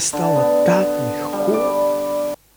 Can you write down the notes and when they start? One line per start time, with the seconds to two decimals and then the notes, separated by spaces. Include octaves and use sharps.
0.13 D3
0.36 B3
1.33 G3
1.54 D5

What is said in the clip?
стало так легко.